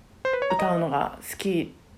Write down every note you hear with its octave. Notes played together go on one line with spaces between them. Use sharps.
C5
B4
C#5
A#5
D#5